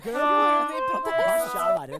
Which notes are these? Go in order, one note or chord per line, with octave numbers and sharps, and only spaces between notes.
D4
C5
E4
B3
E5